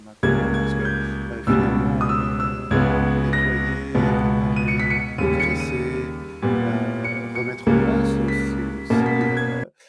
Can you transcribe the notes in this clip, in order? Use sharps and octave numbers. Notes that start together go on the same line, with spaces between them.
C#2 C#3 G3 A#3 G#6
G#6
G6
C#2 B2 G3 C#4 E6
D#6
E6
E6
C#2 C#3 G#3 B3 G#6
A#6
C#2 B2 G#3 B3
D#7
C#7
B6
C#7
D#2 C#3 G3 D#7
C#7
D#7
A#2 G3 B3
C#7
C#7
C#2 C#3 G3 A#3 C#4
B6
B2 A#3 C#4
B6
B6
G#6